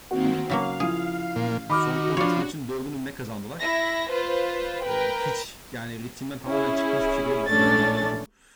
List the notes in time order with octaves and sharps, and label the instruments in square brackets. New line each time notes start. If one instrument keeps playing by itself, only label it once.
[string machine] D#3 A#3 C4 [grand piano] F#4
[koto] C#3 F#3 A#3 [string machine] F5
[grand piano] F3 E4 [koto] G#4
[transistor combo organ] A#2
[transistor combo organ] D#3 [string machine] F#4 [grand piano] B5 D6 F6
[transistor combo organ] F3 [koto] D4 C#5
[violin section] E4 E5 A#6
F4 B4 C5
A#4 B4 G5
[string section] C#4 E4 G#4
A#1 E3 A3 C#4 D4 A6